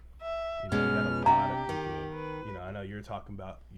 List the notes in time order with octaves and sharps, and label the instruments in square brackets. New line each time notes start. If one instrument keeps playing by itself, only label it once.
[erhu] E5
[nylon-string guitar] B2 G#3 C#4 [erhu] F6
[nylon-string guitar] C3 D4 [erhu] G4 [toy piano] A#5
[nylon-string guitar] D#3
[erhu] B4